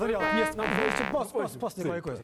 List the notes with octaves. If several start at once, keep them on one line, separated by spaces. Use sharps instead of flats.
D#4
C#2